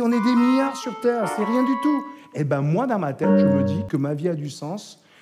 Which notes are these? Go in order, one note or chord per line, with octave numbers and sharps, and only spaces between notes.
B4 C6 D6
A#5 C6 D#6 E6
A4
D4 F4 F#4 A4 A#4
C#5 B5
G2 A#4 C#5